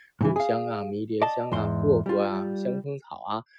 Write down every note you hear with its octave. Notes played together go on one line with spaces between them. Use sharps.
A2 C#3 E3
G#4 F5
D5 D#5 A5
E2 G#2 C6
G3 F4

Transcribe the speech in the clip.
乳香啊、迷迭香啊、薄荷啊、香蜂草啊、